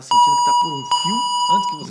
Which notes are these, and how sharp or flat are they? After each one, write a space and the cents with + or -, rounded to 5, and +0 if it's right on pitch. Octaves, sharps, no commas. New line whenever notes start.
B5 -35
B5 -20